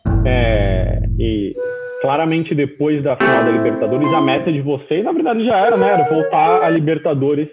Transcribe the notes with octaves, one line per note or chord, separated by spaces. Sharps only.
F#1 E2 A2
B4
A3 C4 E4 G4 G#5
C6
A#4
B4
F#5
A#4
C#5
G#5
A4
D5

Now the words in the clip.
É, e claramente depois da final da Libertadores, a meta de vocês, na verdade, já era, né? Era voltar à Libertadores